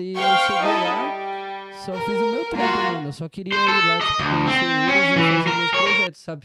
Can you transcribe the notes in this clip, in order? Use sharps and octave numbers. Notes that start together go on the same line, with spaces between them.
C5 F5 G5 C#6
D#4 E4 A4 D#5
G3
A#4
A#3 F4 F#4
C5
A4
D#5
D2
C4
C#4
E3
A#4
C#5
A#4